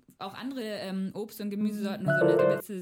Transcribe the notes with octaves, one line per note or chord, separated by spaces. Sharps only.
G#3
D3 E5 F#6
E4 F4 A4 A#4 C5 D5
C5 D5